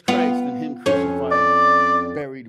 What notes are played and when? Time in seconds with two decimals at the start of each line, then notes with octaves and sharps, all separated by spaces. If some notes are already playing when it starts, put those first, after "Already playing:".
0.08 B3 F4
0.86 F2 C#4
1.31 D5